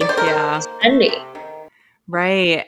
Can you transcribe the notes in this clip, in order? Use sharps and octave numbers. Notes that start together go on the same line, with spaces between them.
D#3 D5
C5
A#4
D#3 C5
A#3
A3
C3
D#3